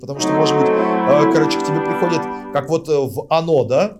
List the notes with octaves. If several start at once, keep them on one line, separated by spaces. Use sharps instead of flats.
F#3 A3 C4 D#4
E4
G3 B3 D4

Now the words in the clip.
Потому что, может быть, а, короче, к тебе приходят, как вот э, в «Оно», да?